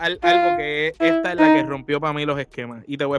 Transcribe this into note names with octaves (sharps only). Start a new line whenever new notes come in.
F4
E4
D#4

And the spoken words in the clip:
algo que esta es la que rompió para mí los esquemas y te voy a